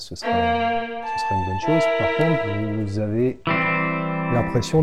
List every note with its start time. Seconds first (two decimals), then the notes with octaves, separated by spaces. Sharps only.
0.23 A#3
1.04 A5
1.64 E4 A#4
3.47 E3 G3 C4